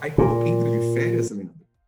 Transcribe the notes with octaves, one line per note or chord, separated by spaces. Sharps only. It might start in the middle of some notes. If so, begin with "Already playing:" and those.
A#2